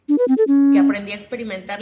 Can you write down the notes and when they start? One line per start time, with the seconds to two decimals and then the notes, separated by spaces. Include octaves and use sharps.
0.09 D4
0.18 B4
0.28 C4
0.38 A4
0.47 C#4